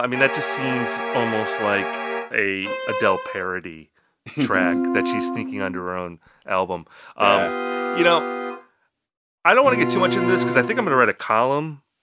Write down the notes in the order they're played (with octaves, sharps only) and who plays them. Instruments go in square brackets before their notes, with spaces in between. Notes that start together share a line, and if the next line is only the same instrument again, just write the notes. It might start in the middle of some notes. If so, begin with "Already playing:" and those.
[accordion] A#3 G4 A#4 C#5 E5 G#5
[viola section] C5
[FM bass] C4 [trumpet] F4
[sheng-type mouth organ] B3 F4 G4 C6 D#6
[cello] B2 F4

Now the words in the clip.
I mean, that just seems almost like a Adele parody track that she's sneaking onto her own album. Um, Yeah. You know, I don't want to get too much into this because I think I'm going to write a column